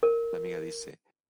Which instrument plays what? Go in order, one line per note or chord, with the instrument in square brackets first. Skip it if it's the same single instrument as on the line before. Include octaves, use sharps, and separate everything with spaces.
[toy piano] A#4